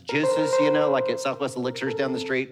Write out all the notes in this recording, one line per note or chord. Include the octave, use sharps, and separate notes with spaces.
A#4
C5
A#4
C5
A#4
A#4
A4
C4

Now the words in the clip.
juices, you know, like at Southwest Elixirs down the street.